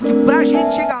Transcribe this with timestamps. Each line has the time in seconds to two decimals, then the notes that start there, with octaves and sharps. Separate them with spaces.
0.01 A3 A#3 C4 D4 A#4 D5
0.54 B4 E5 G#5 A5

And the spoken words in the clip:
que para a gente chegar